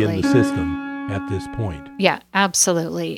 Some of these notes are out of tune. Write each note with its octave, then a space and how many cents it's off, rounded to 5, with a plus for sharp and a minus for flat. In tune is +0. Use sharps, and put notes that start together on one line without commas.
C#4 +5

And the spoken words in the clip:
to be in the system at this point. Yeah, absolutely.